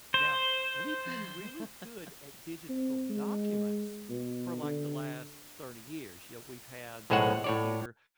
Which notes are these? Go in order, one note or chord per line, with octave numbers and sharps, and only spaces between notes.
C5
C4
G#3
B2
D3
B1 A2 G#3 C5 C#5 F#5
A2 C#5 D5